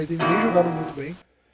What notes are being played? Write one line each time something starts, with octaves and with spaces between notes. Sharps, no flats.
B2 D#3 E3 F#3 G3 A#3